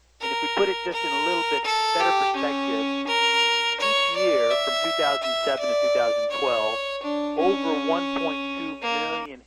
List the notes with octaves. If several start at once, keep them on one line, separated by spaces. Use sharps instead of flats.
A#4
A#4
A4
G4
C#4
A#4
C#5
D5
E5
E5
D5
C#5
D4
C#4
A#3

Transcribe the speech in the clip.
And if we put it just in a little bit better perspective, each year from 2007 to 2012, over 1.2 million